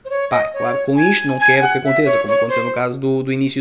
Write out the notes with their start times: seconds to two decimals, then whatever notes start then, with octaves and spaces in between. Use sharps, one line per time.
0.05 C5
0.10 C#5
0.31 D#5
0.53 C#5
0.96 G#5
1.40 G#5
1.61 F#5
1.84 E5
2.06 C#5
2.28 C#5
2.49 C5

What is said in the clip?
Pá, claro, com isto não quero que aconteça, como aconteceu no caso do, do início